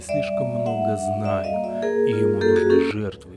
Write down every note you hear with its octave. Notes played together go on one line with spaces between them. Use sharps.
G3 D5 E5
A#3
G3 E5 F#5
D4
G3 D5 E5
D#5 F5
A#3
D5 E5
A#3 G#4 A#4
F4
A#3 G4 A4
F#4 G#4
C#4 G4 A4